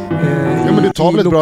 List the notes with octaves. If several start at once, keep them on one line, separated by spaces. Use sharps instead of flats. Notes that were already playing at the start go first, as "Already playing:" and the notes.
Already playing: G2 F4
E3
B2